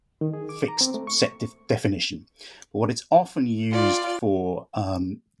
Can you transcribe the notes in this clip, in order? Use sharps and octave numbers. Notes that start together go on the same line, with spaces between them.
D#3
G#4
D6
A#5
C4
A3
C#6
F4 D5